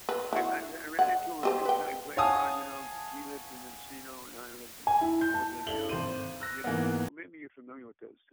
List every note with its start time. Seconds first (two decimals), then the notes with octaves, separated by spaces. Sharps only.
0.09 B4
0.33 E4 F#4
0.99 F#5
1.43 C4 G4 C5
1.65 B4 G5
2.17 C#5 F5 F#5 G#5 A5 D#6
4.87 G#5
5.01 E4
5.21 G6
5.34 A5
5.66 G2 D4 E4 A4 F#7 G7
5.89 G#1 C5 D#7
6.40 E6 F#6 A#6
6.64 G#2 E3 A#3 B3